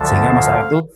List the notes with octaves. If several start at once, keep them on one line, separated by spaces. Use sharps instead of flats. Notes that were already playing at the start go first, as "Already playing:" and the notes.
Already playing: D2 D3 F3 A5
F5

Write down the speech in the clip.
sehingga masyarakat tuh